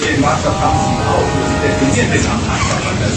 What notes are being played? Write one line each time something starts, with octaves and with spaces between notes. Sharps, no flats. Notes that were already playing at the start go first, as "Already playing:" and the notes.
D#4
G3
C#3
G#3
A2
F#4
D#5
A#4
D#5
F#5